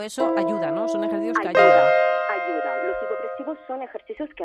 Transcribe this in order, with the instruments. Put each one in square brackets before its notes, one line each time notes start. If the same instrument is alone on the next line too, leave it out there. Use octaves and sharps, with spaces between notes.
[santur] E4 C5 D5 F5
[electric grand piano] C5 D#5 F5